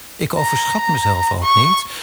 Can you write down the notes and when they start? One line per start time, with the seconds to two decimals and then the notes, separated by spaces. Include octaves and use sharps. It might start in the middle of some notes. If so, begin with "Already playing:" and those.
0.38 A#5
1.43 C#6